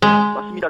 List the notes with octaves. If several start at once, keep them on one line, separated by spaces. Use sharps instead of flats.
G#3